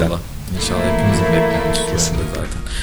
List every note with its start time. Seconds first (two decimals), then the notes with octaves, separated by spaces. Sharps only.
0.58 E3 F#3 A3 A#3 E4